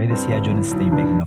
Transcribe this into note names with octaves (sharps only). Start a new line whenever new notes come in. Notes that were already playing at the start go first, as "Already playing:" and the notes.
Already playing: C4
G2 C4
G1
A2
B1
G2 D4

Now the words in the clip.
ahí decía John Steinbeck una